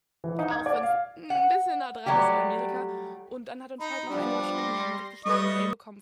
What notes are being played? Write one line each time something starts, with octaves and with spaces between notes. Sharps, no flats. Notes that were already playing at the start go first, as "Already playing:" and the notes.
E3
D#4
G#6
D5
F5
F#5
F#3 G3 A3 G4
D#4 B5
F3 G3 B3 D4
C6 A#6
G3 A3 B4 D#5 C#6 D#6